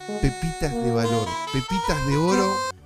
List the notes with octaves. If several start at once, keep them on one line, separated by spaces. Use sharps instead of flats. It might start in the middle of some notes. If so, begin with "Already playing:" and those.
Already playing: F#4
G#3
A#3
F4
E4
A4
A#4
B4
C5
B4
B4
B3 C5